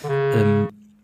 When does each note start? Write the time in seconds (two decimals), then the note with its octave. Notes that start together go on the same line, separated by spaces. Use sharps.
0.04 D3
0.08 C#3